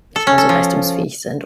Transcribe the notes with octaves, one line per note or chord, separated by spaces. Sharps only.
A4
C#4
A4
F3